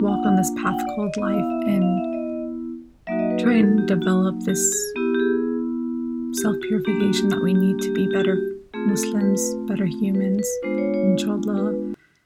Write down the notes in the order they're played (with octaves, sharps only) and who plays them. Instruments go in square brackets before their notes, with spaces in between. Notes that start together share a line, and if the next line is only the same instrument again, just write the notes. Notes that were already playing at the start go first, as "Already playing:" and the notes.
Already playing: [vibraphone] A#3 D4 F4
F#5
F#5
G5
F#5
D5
D#5
B3 D#5
E4
F5
E5
D#5
F5
E5
D#5
F#3 A#3 D#4 F#4 E5
D#5
B4
A#4
A4
G4
F#4
G4
G#4
B3 E4 G4
G4
G#4
G4
F#4
G3 A#3 D4 G4
F#4
G4
G4
G4
G4
G4
G4
F#4
G4
A3 C4 F4 G#4
A4
B4
B4
B4
G#3 B3 D4 F4 C5
C#5
C#5
B4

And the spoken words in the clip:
walk on this path called life and try and develop this self purification that we need to be better Muslims, better humans. Inshallah,